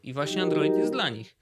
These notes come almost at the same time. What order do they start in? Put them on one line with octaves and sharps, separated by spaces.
G4 D#4 F#3 G3 A#4